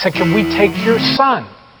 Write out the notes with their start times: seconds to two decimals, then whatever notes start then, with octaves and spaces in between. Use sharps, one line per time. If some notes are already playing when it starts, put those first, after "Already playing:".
0.15 E2 E3
0.74 F#3 A3
0.94 D2 C3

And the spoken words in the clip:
said, can we take your son